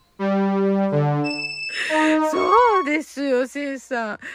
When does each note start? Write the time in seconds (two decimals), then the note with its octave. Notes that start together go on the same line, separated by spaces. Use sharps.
0.19 G3
0.92 D3
1.24 E7
1.89 D#4
2.33 C#6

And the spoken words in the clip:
そうですよ、シンさ